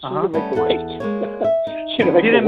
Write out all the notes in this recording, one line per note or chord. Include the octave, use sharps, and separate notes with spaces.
G3 A3 B3 C#4
E2 A4 F#5
G#3 A#3 C#5
E5
D#4
D#3 F3 G3 A3 B3 C#4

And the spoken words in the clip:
she uh-huh. didn't make the weight. she didn't make she didn't